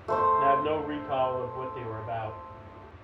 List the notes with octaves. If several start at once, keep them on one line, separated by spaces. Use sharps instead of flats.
A3 C5 C6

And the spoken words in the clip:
and I have no recall of what they were about.